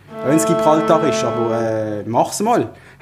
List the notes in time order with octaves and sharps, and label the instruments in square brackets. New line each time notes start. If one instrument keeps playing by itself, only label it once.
[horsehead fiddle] A3 E5